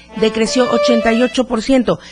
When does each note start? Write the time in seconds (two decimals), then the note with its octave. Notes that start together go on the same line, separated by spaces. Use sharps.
0.14 A3
0.48 D5
1.03 E5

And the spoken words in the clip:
decreció 88%.